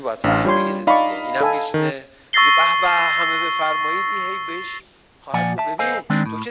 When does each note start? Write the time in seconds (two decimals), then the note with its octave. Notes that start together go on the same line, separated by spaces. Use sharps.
0.24 A1 D4 F5
0.45 G3 F4 C#5 C6
0.87 D#4 D5 D#5 F5 B5 C#6
1.41 A4 G#5
1.74 D#3
2.33 C#6 E6 A6 A#6 C7 G7
5.34 A#2 F3 D5 F#5 G#5
5.58 E5 A5
5.79 A4 C5 D#5 F5 G#5
6.10 D#3 G#3 C4 D4
6.26 A2